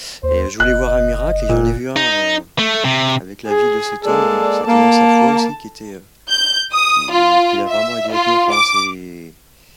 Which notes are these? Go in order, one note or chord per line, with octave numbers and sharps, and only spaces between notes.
D#2 C5
F#1 D#5 F#6
A#2
D#4
A3
C3
G#4
G#3 A#3 A4 D5
A#3 A5
G6
D#6
F4
E5
F4
D6